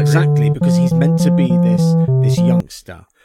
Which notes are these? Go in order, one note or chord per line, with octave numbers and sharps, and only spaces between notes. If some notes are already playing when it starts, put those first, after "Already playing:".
Already playing: D3
F3
E3
F3
F3
E3
C3
F3